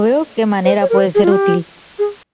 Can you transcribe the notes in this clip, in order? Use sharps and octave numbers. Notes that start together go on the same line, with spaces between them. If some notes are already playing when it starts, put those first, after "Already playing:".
C5
C#5
A#4
C5
G#4
F4
G4
G#4